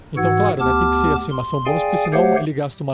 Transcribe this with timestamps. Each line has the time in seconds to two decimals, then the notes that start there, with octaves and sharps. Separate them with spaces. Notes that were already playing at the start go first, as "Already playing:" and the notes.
0.17 G#2 E3 F#4 F#5 E6 G#6
0.60 D2 B3 G4 A5 D6 F6
1.31 C6
1.66 G#4 D5 F5 G5 G#5
2.13 A3 G4 C5 C#5 F5 F#5